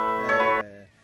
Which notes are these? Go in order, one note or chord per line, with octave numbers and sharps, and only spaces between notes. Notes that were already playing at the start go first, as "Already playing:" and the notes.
Already playing: A2 A3 B4 E5
A4 C#5
F#4 B4